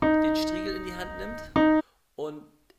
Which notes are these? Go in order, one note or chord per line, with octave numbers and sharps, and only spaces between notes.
D#4
D#4